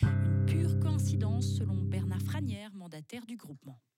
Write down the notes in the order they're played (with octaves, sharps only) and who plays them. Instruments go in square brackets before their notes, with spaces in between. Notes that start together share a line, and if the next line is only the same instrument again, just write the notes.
[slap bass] G2 C3